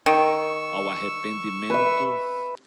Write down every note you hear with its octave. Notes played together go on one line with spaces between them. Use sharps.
D#3 C#6 E6
B4 E5